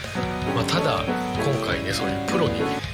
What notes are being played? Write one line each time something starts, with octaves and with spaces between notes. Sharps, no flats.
B2 F#3 B3
D3 F#3 C#4 G4
A3 D4 A4 C#5
F#3 B3 F#4 A4
A3 E4 G4 C#5
G3 C#4 E4
G3 C#4 F#4
A2 E3 G3 B3
D3 A3 C#4 F#4 A4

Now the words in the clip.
まあ、ただ今回ねそういうプロに